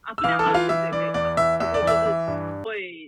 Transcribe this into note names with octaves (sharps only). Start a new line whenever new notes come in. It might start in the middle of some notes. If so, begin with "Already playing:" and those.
E6
E3 F5 F6
A4 A5
E3
F4 F5
E3 E5
E3 D5
E2 D5
E3 E5
E2 E5
D5
E3 E5
E3
G2